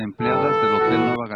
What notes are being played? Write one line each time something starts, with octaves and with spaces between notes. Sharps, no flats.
G1 G2 D#3 G3 A4
A2 E3 B3 E4 F#4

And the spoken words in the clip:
empleadas del Hotel Nueva